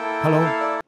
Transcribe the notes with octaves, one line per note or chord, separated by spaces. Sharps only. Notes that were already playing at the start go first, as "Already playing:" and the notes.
Already playing: A#3 E4 A4 G5
G5
F5
D5